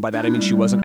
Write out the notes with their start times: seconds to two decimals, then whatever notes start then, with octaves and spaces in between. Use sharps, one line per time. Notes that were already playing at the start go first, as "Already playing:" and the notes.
0.13 D4
0.23 E4
0.35 A3
0.39 G3